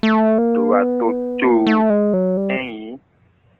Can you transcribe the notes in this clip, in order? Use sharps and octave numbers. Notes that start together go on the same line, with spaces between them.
A3
A#3
B3
A#3
B3
A#3
A3
G#3
F#3
G3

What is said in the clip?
27 Mei